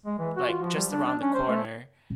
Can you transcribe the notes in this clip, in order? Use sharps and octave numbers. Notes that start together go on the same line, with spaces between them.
G#3
E3
F#4
F4
F3
G3
D4
D4
C#4
C5
A3